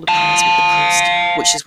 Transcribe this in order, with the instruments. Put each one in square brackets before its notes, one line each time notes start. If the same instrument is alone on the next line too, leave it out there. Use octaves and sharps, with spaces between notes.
[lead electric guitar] F5 A5